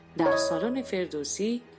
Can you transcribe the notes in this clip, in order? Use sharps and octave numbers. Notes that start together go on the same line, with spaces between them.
E4
C#5
D#5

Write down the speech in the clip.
در سالن فردوسی